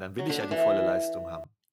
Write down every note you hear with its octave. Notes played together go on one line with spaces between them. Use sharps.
F#3
D3
D4
E3